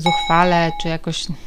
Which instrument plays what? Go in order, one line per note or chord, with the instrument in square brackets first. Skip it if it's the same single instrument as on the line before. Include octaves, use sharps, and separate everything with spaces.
[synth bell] G#5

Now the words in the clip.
zuchwale, czy jakoś,